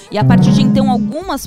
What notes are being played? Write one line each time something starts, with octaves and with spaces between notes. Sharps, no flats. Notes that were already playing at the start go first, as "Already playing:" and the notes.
C3
F#3
D3
G#3